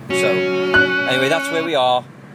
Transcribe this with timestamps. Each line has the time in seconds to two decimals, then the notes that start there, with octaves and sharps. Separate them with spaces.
0.10 F#3 C#4
0.74 F#6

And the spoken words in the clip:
So anyway, that's where we are,